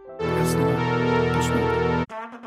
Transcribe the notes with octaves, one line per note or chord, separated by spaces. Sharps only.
E2 B2 A4
A#4
A#4